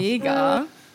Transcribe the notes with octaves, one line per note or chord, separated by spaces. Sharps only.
C#4